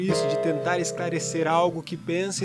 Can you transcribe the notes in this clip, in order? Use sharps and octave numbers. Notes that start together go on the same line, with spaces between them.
G#4 A#4 C5 D5 E5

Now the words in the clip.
isso, de tentar esclarecer algo que pensa